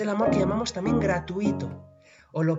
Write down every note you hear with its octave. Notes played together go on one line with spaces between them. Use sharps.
C#5
D#2 C#3 F3 B3 D#5
D#2 D#3 A#3 C#4
F#2 C#3 F#3 C#4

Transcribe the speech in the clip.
el amor que llamamos también gratuito, o lo